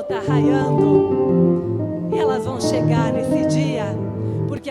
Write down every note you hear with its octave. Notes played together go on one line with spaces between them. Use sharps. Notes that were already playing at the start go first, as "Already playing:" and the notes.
Already playing: D5
G4
D3
D4
D4
G4
G4
C4
F3
F4
A2
D#4
F3
A4
A3
A#2
D#4
D#3
C4
C4
D#4
D#3
A3
A2
G3
A2
D#3